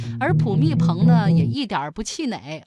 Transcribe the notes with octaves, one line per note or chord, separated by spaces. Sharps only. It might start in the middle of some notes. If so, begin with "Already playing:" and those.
Already playing: A#2
A#2 D#3
D#3
A#2
E3
A#2 E3
E3
A#2